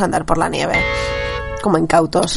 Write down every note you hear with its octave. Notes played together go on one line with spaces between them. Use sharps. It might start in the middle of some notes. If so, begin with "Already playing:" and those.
F1 B1 A4 B4 C#5 A5 C7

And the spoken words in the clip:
a andar por la nieve. Como incautos.